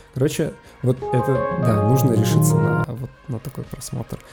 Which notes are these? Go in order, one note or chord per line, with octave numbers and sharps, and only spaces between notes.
G#4
C5
C#5
F3
D#5
G#4
A#2
F#3
F4
D#3
A#4
F4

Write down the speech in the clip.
Короче, вот это, да, нужно решиться на вот на такой просмотр.